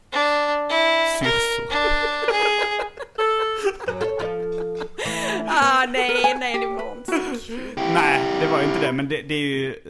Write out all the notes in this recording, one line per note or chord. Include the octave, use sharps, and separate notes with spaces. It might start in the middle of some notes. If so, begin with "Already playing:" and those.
D4
E4
A#4
D4
G#4
A4
F#2 F#3
A4 C#5
F3 A4
E3 A3
B3
A#4
G#5
G4
B4
F#4
E4 G4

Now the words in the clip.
Syrsor. Ah, nej, nej, det var inte så kul. Nej, det var ju inte det. Men det, det är ju